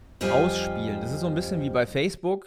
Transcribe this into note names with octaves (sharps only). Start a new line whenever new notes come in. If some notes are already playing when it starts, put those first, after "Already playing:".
F2 G3 F4 D#5 G#5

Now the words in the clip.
ausspielen. Das ist so ein bisschen wie bei Facebook.